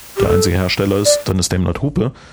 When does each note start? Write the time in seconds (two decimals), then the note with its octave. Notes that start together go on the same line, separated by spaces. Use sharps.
0.17 G4
0.27 A4
1.05 D5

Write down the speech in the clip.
der einzige Hersteller ist, dann ist dem nicht Hupe,